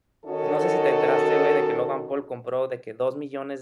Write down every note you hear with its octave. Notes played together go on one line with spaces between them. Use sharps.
D#3 C#4 D#4 F#4 A4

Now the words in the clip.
no sé si te enteraste, güey, de que Logan Paul compró de que 2 millones